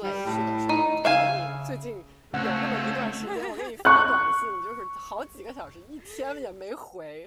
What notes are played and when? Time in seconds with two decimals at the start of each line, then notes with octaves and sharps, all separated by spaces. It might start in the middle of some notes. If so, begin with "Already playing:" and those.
0.03 G3
0.25 A2
0.69 D#4
1.05 C#3 E5 F5 G#5
2.34 C#2 A3 C4 C#4 F#5 E6
3.85 C#6 F#6